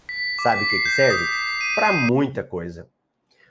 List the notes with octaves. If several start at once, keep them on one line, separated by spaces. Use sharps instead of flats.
B6
D6
B6
C7
G6
D#6
B6
D#7
C7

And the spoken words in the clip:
Sabe o que que serve? Para muita coisa.